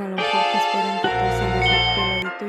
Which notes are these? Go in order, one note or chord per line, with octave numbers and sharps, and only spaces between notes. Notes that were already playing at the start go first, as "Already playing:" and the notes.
G#4 A4 D5 F5 G5 A5
A#1 F#4 A#4 F5 F#5
C#7 G7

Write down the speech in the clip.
a lo mejor que esperan que todo se les dé peladito